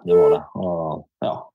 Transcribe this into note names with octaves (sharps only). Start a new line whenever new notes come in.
A4